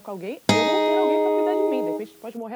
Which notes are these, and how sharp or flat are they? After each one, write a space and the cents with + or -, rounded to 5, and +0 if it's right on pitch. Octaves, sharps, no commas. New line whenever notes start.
D#4 +0 G#4 +0